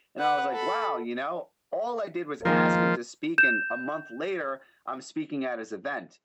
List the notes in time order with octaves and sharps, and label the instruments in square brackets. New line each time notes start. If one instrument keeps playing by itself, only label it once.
[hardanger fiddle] B4 F#5
A4 B5
[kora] D#3 G#3 A#4 [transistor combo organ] F3 [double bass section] A#3
[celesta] G6 E7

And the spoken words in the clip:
And I was like, wow, you know, all I did was ask him to speak, and a month later, I'm speaking at his event.